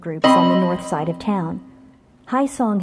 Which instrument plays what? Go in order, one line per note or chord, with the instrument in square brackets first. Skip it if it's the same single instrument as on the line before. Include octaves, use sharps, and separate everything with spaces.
[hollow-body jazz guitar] C4 B5 C6 [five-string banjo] D#5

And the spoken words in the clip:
groups on the north side of town. Haisong